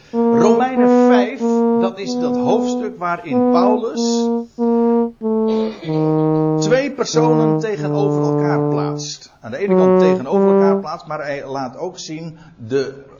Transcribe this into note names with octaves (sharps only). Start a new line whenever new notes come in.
A#3
B3
A#3
B3
B3
A#3
A#3
A3
D#3
D#3
D3
F#3
G3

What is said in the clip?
Romeinen 5, dat is dat hoofdstuk waarin Paulus twee personen tegenover elkaar plaatst. Aan de ene kant tegenover elkaar plaatst, maar hij laat ook zien de